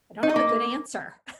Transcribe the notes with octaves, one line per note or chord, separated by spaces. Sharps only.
D#4
D#5
A#3